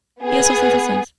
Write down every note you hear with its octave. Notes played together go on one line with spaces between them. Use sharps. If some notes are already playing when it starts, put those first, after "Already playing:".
B3 G#4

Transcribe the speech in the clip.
E as suas sensações.